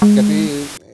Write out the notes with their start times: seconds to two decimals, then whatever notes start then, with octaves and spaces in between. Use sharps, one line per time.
0.02 G#3